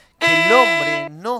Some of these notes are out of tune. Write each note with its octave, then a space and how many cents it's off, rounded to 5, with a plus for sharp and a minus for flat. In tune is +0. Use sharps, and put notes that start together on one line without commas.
E4 +20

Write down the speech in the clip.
que el hombre no